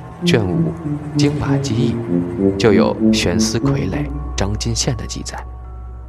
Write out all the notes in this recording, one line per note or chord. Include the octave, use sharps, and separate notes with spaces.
F3
E3
D3
D3
C#3
A#2
F2
G2
A2
A2
A2
C#3
D3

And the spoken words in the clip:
卷五《京瓦记忆》。就有悬丝傀儡张金线的记载。